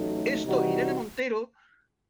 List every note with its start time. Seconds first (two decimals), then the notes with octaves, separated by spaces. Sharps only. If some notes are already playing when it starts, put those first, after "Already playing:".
Already playing: A1 A2 F#3 A3 D#4
0.44 C3 E3 G3 D#4 F#4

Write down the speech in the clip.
esto Irene Montero